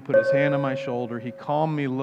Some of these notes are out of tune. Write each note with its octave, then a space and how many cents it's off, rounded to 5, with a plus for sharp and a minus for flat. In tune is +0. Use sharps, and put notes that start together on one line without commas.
C#5 -30